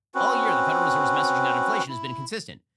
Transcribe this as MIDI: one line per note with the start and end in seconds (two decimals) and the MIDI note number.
0.15 1.82 60
0.15 1.82 61
0.15 1.82 66
0.15 1.82 71
1.89 2.25 64